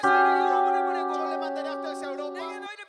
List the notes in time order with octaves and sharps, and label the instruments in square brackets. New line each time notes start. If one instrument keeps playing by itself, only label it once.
[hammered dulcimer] C#4 F#4 G4